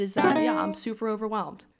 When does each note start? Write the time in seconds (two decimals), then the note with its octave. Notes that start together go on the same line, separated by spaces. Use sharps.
0.18 D4
0.24 F#4
0.30 C#4
0.35 D#4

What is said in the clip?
is that, yeah, I'm super overwhelmed.